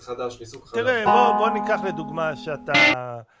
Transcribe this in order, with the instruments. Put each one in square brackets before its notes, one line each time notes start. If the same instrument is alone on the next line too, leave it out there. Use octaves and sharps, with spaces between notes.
[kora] G#3 B3
[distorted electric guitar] D4 D#4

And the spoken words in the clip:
חדש מסוג חדש. תראה, בוא, בוא ניקח לדוגמה שאתה,